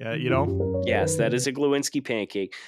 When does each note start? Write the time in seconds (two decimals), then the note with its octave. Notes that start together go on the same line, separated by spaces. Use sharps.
0.11 D#3
0.29 F#2 F4
0.47 F#2 G4
0.60 F#2 A#4
0.74 C#5
0.83 F#2 C5
0.95 A#4
1.01 D#3 B4
1.19 C3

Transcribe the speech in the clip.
Uh, you know, Yes, that is a Glowinski pancake.